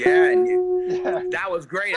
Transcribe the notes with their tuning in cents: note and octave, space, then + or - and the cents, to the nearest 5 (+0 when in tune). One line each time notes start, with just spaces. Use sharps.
F#4 -30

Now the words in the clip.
Yeah, and yeah, that was great.